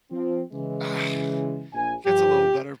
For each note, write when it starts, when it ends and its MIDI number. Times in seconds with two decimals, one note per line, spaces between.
0.11 0.42 53
0.11 0.42 60
0.52 1.66 49
0.52 1.66 52
0.52 1.66 56
1.73 1.95 34
1.73 1.95 80
2.05 2.48 43
2.05 2.48 53
2.05 2.58 67